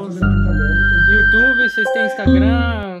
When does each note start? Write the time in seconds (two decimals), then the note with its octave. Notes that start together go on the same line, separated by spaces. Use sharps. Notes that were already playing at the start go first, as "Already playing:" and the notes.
0.22 G1 G2 F6
0.53 G6
1.85 C5 G5
2.26 E2 C4